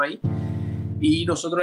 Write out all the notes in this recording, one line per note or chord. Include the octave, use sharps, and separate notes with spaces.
F#2 A2 D3 F3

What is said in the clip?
ahí, y nosotros